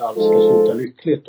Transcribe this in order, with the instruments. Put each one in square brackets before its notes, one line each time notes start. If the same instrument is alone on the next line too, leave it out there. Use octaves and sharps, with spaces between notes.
[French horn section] F3 G#3 D#4 F4 A4